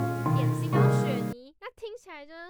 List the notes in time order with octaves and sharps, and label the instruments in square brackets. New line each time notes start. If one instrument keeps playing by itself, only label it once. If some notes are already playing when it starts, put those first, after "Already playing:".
Already playing: [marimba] A#2 [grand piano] G#3 C#4 F4
[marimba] B2 [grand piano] D#3
[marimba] C3 [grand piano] G3 A#3 D#4 G#4